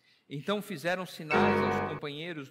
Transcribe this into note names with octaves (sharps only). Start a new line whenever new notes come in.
G1 G#3 F#4 A#4 C#7 E7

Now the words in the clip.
Então fizeram sinais aos companheiros